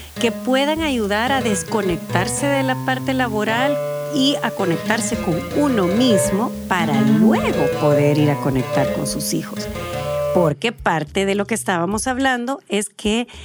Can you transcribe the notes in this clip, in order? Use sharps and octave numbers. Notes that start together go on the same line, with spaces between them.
G#3
G#3
E3
G#3
G#3
B2
C3
D3
E3
G#3
G#3
G#3
F3
F3
E3
F3
F3
E3
D3
C3
G#3
A3
G#3
A3
F3
D3
E3
D3
C3
B2
D3
F3
G#3
G#3
F3
D3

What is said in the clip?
que puedan ayudar a desconectarse de la parte laboral y a conectarse con uno mismo para luego poder ir a conectar con sus hijos porque parte de lo que estábamos hablando es que